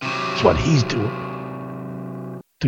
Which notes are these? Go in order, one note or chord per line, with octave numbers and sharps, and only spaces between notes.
C3 F#3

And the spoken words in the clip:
It's what He's doing. To